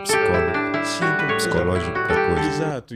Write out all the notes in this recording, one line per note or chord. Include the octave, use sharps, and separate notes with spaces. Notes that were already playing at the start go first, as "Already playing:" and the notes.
Already playing: G3
G4 A4
A2
E4
A2
D4
G3 E4
G3 F#4
B4
A2 C#5
A2
E4
G3
F#4
G3 A4
G4
D3 A4